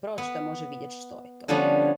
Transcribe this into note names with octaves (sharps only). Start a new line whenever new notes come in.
B3
D3 F3 G3 B3 C#4